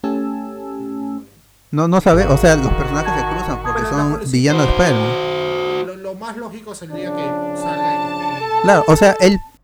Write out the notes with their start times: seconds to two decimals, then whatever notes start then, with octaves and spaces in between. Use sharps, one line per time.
0.04 A3 C#4 G4 G#5 A5 E6
2.13 G#1 D#3 F#4 G#4 F5
3.05 A5 G#6
3.64 A5 D#6 G#6
4.50 F#4 C5
6.91 C#3 F3 D4
7.62 A5
8.41 A4